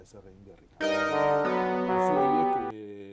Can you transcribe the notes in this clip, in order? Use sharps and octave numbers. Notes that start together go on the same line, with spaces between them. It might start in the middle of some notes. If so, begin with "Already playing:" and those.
G2 D#4 A#4 D#5
D3
F#3 B3
F#3
G4